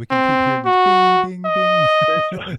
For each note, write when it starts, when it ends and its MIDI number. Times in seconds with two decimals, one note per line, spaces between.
0.11 0.61 60
0.66 1.23 66
1.45 2.30 75